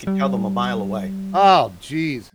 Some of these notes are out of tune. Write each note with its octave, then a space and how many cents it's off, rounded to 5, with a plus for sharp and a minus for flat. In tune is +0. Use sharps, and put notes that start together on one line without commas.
G3 -25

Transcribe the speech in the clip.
can tell them a mile away. Oh, geez.